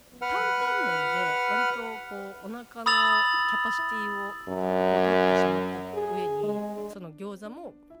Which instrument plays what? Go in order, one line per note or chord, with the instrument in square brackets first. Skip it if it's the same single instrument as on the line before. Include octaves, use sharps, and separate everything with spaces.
[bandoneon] B4 F#5 F6
[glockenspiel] B5 D#6 E6 A6 F7 F#7
[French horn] F#2
G#4
G#3